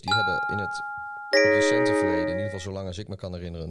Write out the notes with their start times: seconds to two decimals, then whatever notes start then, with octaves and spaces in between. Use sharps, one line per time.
0.08 G#5 F6
1.33 D#4 G#4 C#5 A#6 B6 D7